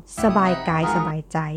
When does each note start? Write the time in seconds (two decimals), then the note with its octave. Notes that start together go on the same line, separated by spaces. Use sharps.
0.17 G#1 D2 A2 E4 G4 F#5
0.30 C3 D#6
0.45 D#4 F#5 G5 B5
0.70 E2
0.83 D#3 G#3 B3 F4 F#4 G#4 A#4 F#5